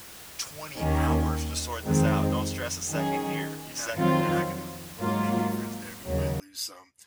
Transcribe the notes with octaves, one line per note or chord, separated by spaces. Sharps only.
D#2 D#3 A#3 C#4
F2 D#3 G#3 C4
D#3 F#3 C#4 G#4
F2 D#3 F#3 C4 F4
G#2 F#3 A#3 F4
D#2 C#3 F#3